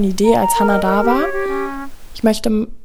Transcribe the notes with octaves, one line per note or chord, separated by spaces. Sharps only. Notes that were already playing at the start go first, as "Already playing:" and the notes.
A#5
A#5
A#4
D#5
A#4
G4
C#5
G4
C#4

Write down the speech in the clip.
die Idee, als Hannah da war, ich möchte